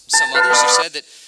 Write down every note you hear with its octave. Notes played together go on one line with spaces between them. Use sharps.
A5
B4 F5
B3 D5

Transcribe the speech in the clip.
Some others have said that